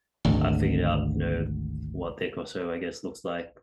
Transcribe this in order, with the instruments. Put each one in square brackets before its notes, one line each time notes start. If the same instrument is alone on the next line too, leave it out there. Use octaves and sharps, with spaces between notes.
[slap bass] G#1 D2